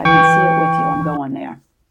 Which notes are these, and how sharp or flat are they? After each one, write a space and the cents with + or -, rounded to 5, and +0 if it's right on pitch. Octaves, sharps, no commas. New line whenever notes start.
E3 +0 G5 +20 C#6 +20